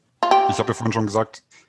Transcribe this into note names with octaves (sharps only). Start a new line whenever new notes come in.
F4
G4